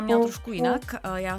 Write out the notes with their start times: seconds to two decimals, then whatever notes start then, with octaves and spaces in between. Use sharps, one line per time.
0.09 A#3
0.59 B3